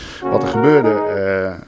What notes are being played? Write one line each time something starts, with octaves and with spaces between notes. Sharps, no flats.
C#3 A#3 C#4 F#4
F#4 A#4
D#4 G#4